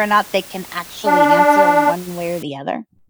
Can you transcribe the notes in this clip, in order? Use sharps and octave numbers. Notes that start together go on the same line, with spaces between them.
D4